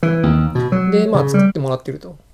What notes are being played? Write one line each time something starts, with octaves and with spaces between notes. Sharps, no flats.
E3
D#2
B2
F#3
C#3
G3